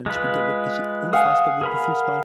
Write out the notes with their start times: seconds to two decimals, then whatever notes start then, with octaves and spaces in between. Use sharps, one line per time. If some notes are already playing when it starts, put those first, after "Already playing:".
0.06 G#3 F4 B4
1.13 F5 F#5 G#5 D#6
1.61 G#4 A#4 B5